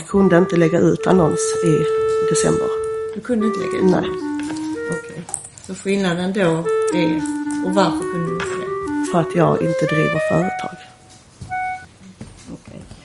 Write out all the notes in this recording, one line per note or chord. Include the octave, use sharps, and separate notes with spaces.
G4
A4
G4
F#4
D#4
F#4
D4
D#4
A#4
A4
D#4
D4
D4
D4
D#4
F#4
G4
F#4
G4
D4
F#4
A4
C5
D5
D#5
F#5
F#5